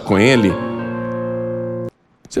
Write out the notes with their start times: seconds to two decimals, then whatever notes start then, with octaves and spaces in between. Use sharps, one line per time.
0.12 A4
0.25 A#4
0.37 C5
0.50 A#2 C#5
0.79 F3 C5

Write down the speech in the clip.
com Ele. Você